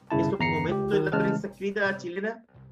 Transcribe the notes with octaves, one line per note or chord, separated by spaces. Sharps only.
G1 C2 C#3 E4 A5
G1 E2 A#5 C7 C#7
C#2 G4
D#3
C#3 E3 G#3 A5 F6